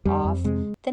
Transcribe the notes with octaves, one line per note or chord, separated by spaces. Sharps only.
F2 G3
F2
C3 G#3